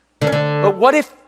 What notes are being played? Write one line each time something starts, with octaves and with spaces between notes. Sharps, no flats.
D3
C#4
D3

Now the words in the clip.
But what if,